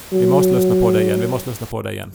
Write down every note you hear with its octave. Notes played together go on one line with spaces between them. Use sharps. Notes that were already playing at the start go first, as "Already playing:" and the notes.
F#3